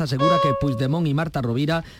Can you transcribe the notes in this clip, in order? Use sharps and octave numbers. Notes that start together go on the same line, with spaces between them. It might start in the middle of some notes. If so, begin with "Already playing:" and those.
C#5